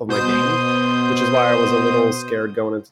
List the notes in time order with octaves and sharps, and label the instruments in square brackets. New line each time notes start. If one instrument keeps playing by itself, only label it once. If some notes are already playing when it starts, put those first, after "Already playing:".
[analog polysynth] B2 C5 D#6 G6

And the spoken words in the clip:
of my game which is why I was a little scared going into